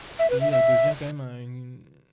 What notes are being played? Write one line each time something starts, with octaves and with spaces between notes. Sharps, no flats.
E5
B4
E5
E5